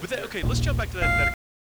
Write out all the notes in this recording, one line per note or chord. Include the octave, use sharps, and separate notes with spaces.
D#1 A#1 A#2
E1 A#1 F5